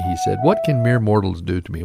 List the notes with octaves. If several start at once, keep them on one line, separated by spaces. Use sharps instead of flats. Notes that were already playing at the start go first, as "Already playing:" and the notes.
Already playing: F#5
E5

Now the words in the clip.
He said, What can mere mortals do to me?